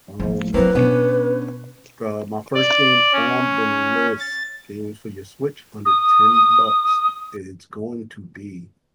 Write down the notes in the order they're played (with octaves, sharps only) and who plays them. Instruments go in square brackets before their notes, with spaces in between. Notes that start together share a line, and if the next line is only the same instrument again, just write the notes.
[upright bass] F3 A#3
[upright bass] F#3 E4 [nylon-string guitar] A#3 C4 [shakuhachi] B4
[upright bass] B2 [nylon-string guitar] B3 C#4 D4
[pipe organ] D5
C#4
A6
[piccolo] D#6